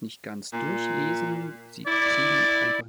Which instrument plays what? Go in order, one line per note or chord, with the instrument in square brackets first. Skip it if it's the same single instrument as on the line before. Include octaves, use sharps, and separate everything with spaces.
[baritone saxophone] A#2
[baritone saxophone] E4 [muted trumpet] D5